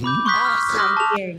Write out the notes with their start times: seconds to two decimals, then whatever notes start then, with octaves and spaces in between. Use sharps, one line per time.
0.04 B5 D6 G6
0.25 C6 C#6 D#6 F#6 G6 B6
0.45 F6
0.78 C6 D6 D#6 F6 F#6 A#6
0.97 A5 F7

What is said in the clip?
Ah, sí. También.